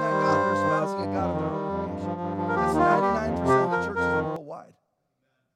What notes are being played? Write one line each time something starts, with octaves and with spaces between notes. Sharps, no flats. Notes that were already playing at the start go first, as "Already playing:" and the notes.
Already playing: D#3 C5
G3
G2
G2
D#3
G3
G2
F2
D#3
G3
F2
G2
F3
G2
F3
A#4
D#2 G4
D#3 D#4
F4
G3
G4
D#2
F2
C3
G4
F3
A#4
F2
F2 A#4
D#3